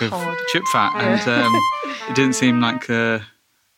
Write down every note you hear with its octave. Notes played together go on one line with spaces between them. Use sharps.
B4
C6
G#3
C6
D5
A3
D#4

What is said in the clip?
of hard. chip fat, Yeah. and um, it didn't seem like the